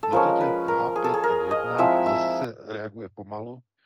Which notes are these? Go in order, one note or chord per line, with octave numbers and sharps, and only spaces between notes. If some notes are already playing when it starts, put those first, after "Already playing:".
A4
F3 G#3 C#4 A#4
B4
A#4
G#4
A4
G#4
A#4
D#5
F3 G#3 C4 E4 E5
E5